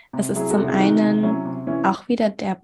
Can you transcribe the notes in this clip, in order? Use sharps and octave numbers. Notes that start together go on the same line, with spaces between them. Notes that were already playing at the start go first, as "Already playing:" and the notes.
C3
F#3 E4 G#4
F#4 A4
C3
E4 G#4
D#3 D#4 F#4
C3
F#3 C#4 E4
C3
E3 C#4 E4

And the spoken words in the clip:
es ist zum einen auch wieder der mhm.